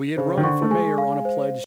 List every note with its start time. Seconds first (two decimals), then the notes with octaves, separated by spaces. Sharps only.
0.17 C#3 C5
0.37 D#3
0.44 D3 C#6
0.62 A3
0.70 G#3 G#5
0.98 F5
1.25 C5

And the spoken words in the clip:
he had run for mayor on a pledge